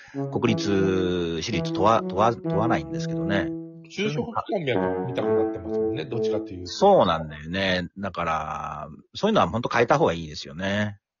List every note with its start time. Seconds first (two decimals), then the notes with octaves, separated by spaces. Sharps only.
0.15 C#3
0.46 E3
0.77 E3
1.52 E3
1.98 F#3
2.44 E3
2.91 E3
4.74 F#2
5.20 A2
5.66 A2
6.11 A2